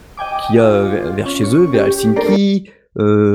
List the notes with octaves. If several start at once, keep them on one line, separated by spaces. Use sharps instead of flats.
D#5 G5 G#5 D6
F4
C#4
C#6
G4
A#3 D4 A4 A#4 D5 C7